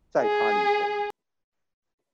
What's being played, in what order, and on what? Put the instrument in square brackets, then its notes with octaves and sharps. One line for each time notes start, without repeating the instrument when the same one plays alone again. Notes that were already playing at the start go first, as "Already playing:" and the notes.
[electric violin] G#4